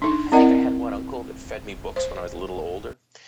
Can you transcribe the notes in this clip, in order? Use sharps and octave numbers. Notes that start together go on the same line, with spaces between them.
D4 D#4
C4 E4 A#4 D5 D#5 F#5
C5